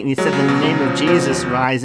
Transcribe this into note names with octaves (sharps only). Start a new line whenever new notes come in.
F#3 G#3
C#3
G#3
B2
C#3
F3
B2 F3
D#2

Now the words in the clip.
and he said the name of Jesus, rise